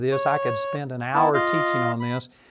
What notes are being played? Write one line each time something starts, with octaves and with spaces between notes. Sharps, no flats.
C#5
B3 E4 A5
F4 D#5 F5
B5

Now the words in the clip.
this. I could spend an hour teaching on this,